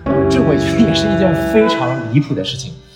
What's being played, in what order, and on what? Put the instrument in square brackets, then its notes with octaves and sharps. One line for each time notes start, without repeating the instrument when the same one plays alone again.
[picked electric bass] C#2 F#2 [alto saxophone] E3 [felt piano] C#4 G4